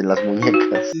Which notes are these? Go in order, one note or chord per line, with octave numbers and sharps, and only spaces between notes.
C5
D#4
F#4
C#5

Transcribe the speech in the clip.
en las muñecas. Sí,